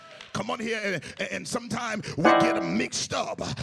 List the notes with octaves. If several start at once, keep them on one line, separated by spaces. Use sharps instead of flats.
E4 C5 D5 D#5 F#5 G#5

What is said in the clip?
Come on here, and, and sometimes we get them mixed up.